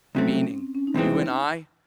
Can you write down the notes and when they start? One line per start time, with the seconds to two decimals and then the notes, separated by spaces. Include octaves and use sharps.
0.15 C2 C3 F#3 A3 C4 C#4
0.35 C#4
0.55 C4
0.75 C#4
0.87 D#4
0.94 C2 C3 E3 G#3 C4 C#4
1.15 C#4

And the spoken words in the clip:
meaning you and I,